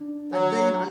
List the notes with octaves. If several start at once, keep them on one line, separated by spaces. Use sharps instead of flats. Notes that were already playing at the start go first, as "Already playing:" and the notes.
Already playing: D4
F#3